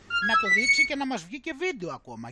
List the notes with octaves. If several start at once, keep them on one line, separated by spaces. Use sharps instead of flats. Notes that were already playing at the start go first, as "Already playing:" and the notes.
F6
G#6
E6
B6
C#7